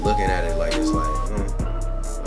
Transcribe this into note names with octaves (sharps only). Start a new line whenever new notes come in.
G#5
D5
D#4
C#6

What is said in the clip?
looking at it like it's like, mm,